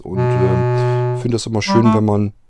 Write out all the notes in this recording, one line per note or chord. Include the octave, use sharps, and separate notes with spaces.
B2
G3
A3